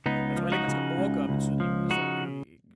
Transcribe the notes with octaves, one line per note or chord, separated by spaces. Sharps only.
C#2 B3 D#4
F3
D#4 F#4
C#3
C#2
C#2
F3
C#3 D#4 F#4